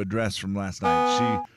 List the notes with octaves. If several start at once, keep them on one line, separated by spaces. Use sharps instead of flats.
B3 G#5